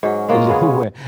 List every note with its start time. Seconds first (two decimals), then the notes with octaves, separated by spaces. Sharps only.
0.03 G#2 F#3 C#4
0.28 G#3 A#3 C#4 F4
0.49 C#3 B3 G#4
0.62 C#4